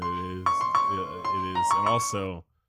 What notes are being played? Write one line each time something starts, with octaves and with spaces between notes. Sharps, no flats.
C6
C#6
C6
C#6
C6
A#5
C#6
C#6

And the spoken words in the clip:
it is uh, it is and also